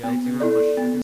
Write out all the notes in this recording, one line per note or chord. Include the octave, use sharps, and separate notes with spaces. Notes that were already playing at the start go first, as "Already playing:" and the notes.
B3
E4 A4 D5
B3